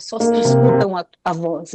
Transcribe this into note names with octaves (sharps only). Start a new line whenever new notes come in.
A#3
C3
C3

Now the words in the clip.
só se discutam a, a voz.